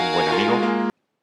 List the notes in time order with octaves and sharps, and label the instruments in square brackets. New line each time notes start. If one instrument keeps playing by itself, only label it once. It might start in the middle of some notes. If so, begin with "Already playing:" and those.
Already playing: [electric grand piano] D#4 [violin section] F#4 A#4 F5 G#5
[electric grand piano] F4
G#3
A#3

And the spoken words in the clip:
un buen amigo,